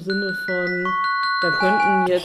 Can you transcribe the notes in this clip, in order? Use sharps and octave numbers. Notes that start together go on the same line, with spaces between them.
F#6
F#6
B6
B6
C#6
F#6
F#6
F#6
G#5
G#5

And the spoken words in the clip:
Sinne von, da könnten jetzt